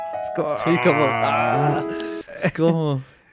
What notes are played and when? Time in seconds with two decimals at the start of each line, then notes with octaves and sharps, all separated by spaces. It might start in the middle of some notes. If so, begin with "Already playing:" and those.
Already playing: E5 G#5
0.13 D#5 F#5
1.13 F#5
1.23 E5 G#5
1.38 D#5 F#5
1.53 F#4 A4
1.67 E4 G#4